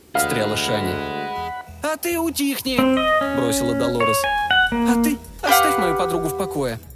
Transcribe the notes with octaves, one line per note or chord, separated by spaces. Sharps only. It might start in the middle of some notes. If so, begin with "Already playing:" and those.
D2 G#4 D#5 F5 F#5 B5
C4
D#5
C#4
C#5
G#5
F#5
A#3
G4 B4 F5 F#5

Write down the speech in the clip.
встряла Шаня. «А ты утихни!»— бросила Долорес. «А ты оставь мою подругу в покое»,—